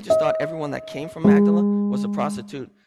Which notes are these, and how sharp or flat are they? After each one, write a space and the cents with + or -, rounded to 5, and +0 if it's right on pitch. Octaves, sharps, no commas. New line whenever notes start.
D#5 +35
G#3 -30